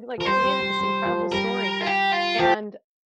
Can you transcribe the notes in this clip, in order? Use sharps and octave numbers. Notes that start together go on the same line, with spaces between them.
F3
A#4
G3 C5
G3
G3
G3
F3
G3 A#4
F4
G4
F4
F3 G4